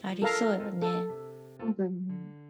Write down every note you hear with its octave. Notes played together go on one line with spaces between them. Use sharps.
A4 A#4 F5 A#5
A4